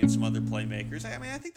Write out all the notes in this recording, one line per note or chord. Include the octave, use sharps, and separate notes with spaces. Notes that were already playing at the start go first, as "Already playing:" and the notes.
A#2 A3 C#4